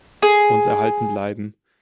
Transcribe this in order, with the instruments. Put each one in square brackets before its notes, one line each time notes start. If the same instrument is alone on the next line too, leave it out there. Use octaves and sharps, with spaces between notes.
[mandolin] G#4